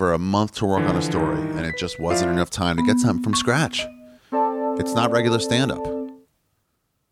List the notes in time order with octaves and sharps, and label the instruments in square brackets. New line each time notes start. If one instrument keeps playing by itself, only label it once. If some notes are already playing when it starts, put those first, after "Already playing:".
[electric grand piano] D3 E3 F3
G2 D#3 E3 D#4
B4 B6
F3 E4 F4 D5 E5 F5
[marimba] B3
C#6
D#5
[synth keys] C4 A4 D5 A5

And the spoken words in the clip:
her a month to work on a story, and it just wasn't enough time to get something from scratch. It's not regular stand up.